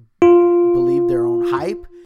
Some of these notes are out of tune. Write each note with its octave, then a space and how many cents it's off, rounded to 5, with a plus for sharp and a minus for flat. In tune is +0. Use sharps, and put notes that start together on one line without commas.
F4 -5